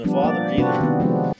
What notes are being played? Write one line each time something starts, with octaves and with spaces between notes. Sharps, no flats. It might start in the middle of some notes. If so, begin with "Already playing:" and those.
F3 G3 B3 D4
A#3 D5
C3 C4 D4 F#4 B4
D#3 B3
F3 G#3 B3 D4